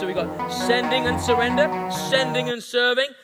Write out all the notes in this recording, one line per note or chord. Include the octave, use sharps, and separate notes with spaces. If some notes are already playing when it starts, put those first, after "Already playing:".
Already playing: D#3
F2
B3
F#3
D#3
F2
B3
F#3
F#3
D#3
D#3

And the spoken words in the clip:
So we got sending and surrender, sending and serving,